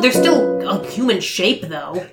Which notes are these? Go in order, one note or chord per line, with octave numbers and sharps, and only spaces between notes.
F#3 C#4 F4 B4 D#5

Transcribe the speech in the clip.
They're still a human shape, though.